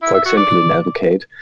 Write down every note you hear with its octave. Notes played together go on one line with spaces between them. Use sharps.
E4
E5
F#4
D5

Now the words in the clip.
For eksempel en advokat,